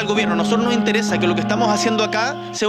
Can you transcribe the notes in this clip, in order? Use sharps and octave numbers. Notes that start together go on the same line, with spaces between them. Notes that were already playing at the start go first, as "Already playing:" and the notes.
Already playing: D#2 G#3
G#2
G#3
A#2
F4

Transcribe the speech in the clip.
el gobierno. A nosotros nos interesa que lo que estamos haciendo acá sea